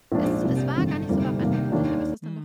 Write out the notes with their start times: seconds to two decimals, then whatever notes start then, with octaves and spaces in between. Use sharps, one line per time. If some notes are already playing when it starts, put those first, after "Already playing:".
0.12 A#1 G#2 F3 A#3 D4
0.43 C2 C3 G3
0.75 G#1 G2 D3
1.08 D2 C3 G3 A#3 D#4
1.40 C2 C3 D#3 G3 A#3
1.72 D#2 D#3 A#3 D4